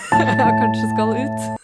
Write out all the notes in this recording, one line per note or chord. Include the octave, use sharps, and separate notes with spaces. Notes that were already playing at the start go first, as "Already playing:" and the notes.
A2 A5
A2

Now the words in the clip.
Ja, kanskje skal ut.